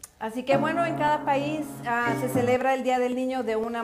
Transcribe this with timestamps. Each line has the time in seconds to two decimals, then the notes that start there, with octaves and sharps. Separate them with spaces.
0.51 C#3 A3 D4 F4
2.05 C3 D4 C#7
2.35 A2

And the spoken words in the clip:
Así que bueno, en cada país ah, se celebra el Día del Niño de una